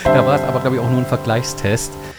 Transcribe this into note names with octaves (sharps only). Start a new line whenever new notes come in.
G2 D3 G3 C4 C5 E5